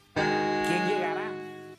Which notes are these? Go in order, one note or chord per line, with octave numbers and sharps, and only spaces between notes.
D#3 G#3 F#4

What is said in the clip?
¿Quién llegará?